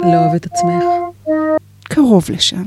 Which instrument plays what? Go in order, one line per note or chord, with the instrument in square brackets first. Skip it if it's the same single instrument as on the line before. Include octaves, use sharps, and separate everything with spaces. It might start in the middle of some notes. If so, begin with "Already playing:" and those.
Already playing: [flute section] F4 F5
F4 F5
D#4 D#5